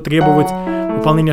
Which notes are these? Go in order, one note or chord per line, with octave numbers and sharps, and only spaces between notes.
F#3 F#5
F#3
E4
A3